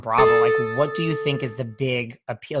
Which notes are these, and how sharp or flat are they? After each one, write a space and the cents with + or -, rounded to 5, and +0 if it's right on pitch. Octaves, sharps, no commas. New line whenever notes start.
A4 +0 D#6 -5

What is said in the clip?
Bravo. Like, what do you think is the big appeal?